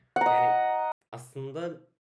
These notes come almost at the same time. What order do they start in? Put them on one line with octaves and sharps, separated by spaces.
F#5 A#5 D#5